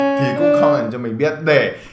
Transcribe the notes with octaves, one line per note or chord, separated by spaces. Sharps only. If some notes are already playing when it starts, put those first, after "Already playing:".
Already playing: C#4
D4